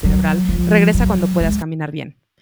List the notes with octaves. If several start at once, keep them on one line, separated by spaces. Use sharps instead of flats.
F#3
F3
F#3
G#3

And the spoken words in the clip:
cerebral, regresa cuando puedas caminar bien,